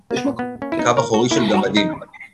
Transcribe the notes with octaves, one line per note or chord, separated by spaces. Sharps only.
A#3
B3
A#2
B3
A#3 C#4
E4
D#4
A#2 A#4
F#4
A#3 E4
F#4
C#3
D#4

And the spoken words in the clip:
יש מקום. כן. קו אחורי של גמדים.